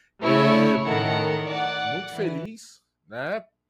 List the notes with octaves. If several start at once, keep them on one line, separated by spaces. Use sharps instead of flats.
C#3 A3 E4 C#5
A2 D#3 A4 A#4 F#5
D5 F#5
E3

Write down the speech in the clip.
É, muito feliz, né?